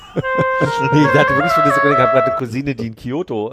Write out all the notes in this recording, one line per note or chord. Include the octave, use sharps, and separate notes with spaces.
C5
A#4
C#5
C5
C#5
F5
E5
C#5
E5